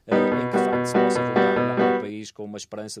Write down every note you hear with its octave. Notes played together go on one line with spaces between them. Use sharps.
G3 B3 D#4
B2
G3 B3 F#4
B2
G3 B3 F#4
B2
G3 B3 F#4
B2
G3 B3 F#4